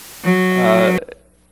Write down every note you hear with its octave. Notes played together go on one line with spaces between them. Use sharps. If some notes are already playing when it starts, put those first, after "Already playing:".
F#3